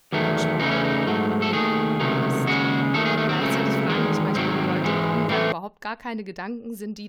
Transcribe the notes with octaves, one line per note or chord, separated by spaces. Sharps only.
E2 D#3 F#3 A3
E2 C#3 E3 A3 D#4
C#4
D#4
G#2 F#3 A3
A4
D#2 D#3 A3 G#4
C#2 C3 D#3 F#3 A3
D#2 C#3 G#3 F#4
D#2 D#3 A3 A4
G#4
A3
C4
C#2 C#3 F#3 A3
E2 D#3 G#3
G#2 D#3 F#3 C4
G#2 E3 G#3
A2 E3 A3 C4